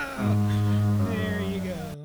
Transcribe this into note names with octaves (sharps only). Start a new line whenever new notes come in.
G#2
F#2